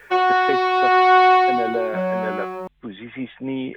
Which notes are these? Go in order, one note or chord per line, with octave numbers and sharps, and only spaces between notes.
F#4
F#3